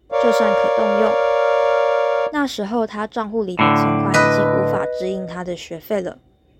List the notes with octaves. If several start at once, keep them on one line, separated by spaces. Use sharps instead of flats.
A#4 C#5 D5 F5
A2 D3
B4 D#5